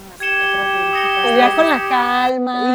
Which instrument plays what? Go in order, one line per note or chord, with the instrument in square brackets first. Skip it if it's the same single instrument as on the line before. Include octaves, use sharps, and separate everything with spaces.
[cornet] G4 [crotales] G#6 C#7 E7 G7
[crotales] D#6 A#6 C#7 E7 G7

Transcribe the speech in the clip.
unos otros drinks y todo. Y ya con la calma.